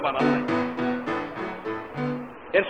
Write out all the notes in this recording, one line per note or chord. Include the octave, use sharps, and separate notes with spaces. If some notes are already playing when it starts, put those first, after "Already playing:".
E2 D3 B3 F#4 A4
A1 A2 E3 B3 E4
E2 B2 B3 E4
A1 A2 E3 D4 A4
A1 A2 F#3 A3 F#4
A2 A3 E4 A4
D2 D3 B3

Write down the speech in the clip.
বানান নাই। এর